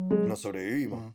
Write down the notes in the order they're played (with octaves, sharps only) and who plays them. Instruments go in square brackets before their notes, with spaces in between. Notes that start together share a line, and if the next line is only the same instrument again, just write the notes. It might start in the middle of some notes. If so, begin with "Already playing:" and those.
Already playing: [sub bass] F#3
[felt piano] G#3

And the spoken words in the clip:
no sobrevivimos.